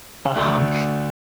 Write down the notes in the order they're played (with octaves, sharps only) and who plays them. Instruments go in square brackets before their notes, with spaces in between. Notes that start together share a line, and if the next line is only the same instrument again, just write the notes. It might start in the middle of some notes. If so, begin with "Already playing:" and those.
[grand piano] D2 D3 A3 D4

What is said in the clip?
um,